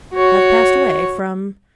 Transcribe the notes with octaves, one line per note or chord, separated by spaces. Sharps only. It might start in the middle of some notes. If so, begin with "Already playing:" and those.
F#4 C#5